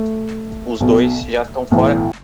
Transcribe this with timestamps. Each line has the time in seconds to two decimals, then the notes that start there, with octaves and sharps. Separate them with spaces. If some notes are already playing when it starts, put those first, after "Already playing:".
Already playing: A3
0.80 B1 B2
1.71 B1 A2 E3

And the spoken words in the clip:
Os dois já estão fora.